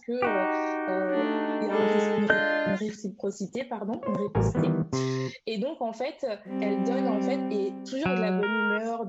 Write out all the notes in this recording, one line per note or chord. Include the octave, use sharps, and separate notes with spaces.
D#4 F#4 G4
A3 D4
G#3 A4
D4 F4 D#5 G6
C5 C#5
A1 G3 F#4 A#4 G#5
D#3 E3 G3 B3
C3
G3 C4
F#3
A#4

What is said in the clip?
que euh, euh il y a un, une, réciprocité, pardon, une réciprocité. Et donc en fait, elle donne en fait et toujours avec la bonne humeur,